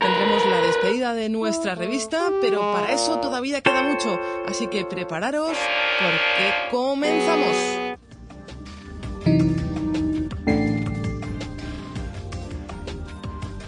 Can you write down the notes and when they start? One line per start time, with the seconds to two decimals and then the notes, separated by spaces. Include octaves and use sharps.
0.02 A#4 B4
1.41 E4
1.77 A3
2.20 G4
2.56 G#3
2.88 A#2
3.66 F4 A4 C5 C#5 G5
5.48 D#2 A#2 F3 A#3 C#4 D4
7.03 F#3 B3 G#4
9.26 C3 E3 F#3 D#4
10.47 A1 D3 C7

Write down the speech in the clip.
tendremos la despedida de nuestra revista, pero para eso todavía queda mucho, así que prepararos porque comenzamos.